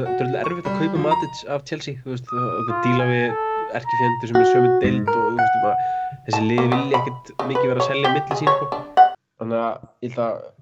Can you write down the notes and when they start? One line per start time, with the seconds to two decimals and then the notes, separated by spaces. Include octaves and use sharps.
0.06 F#4
0.44 C#6
0.65 G3
0.95 F3
1.11 A#5
2.29 D#6
2.69 F4
2.99 G#5
3.28 A4
3.87 A#5
4.35 F#4
4.84 G#2
5.08 A#4
5.39 F#5
6.33 A5
6.58 A#3
6.72 B3
6.94 B5
7.39 C#3
7.55 B4
7.80 C#5
8.04 G4
8.31 G#4
8.47 C#5
8.72 D4
8.97 F#5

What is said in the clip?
dröðlega erfitt að kaupa Matic af Chelsea, þú veist, að díla við erkifjendur sem er sömu deild og veist, ma- þessi liði vilja ekkert mikið vera að selja á milli sín, sko. Þannig að ég held að